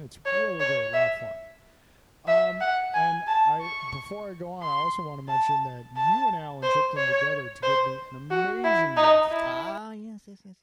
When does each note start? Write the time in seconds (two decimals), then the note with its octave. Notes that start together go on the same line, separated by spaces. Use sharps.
0.26 C#5
0.60 C#5
0.93 E5
2.28 E5
2.61 F#5
2.94 G#5
3.27 A5
3.61 C#6
4.62 C6
5.29 A5
5.96 A5
6.63 C5
6.97 C#5
7.63 C5
8.30 F#4
8.64 E4
8.97 D#4
9.30 E4